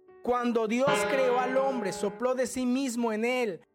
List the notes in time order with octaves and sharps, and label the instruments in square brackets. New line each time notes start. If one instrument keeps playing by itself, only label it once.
[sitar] F3 G3 G#3